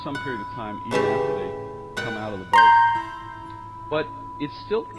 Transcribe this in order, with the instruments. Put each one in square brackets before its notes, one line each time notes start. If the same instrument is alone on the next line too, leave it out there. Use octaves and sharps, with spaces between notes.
[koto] F#5
C#3 E3 A3 G4
A#2 F#5 G5
[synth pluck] A#5 C6 G6